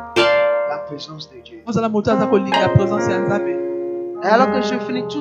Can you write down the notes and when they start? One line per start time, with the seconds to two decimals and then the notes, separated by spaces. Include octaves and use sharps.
0.16 C5 D5 F5 A5
2.52 C#3 F4 C5 D#5 G#5 A#5